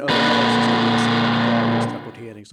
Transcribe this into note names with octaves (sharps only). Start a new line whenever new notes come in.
A#2 D3 B4